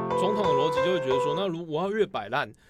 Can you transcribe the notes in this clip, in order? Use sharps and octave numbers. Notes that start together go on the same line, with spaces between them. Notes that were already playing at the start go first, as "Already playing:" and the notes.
Already playing: C3 F3 A3
B4
B4
C5
B4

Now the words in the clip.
总统的逻辑就会觉得说，那如果我要越摆烂，